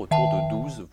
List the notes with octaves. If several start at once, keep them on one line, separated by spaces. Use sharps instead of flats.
D#3 E5 G5 A5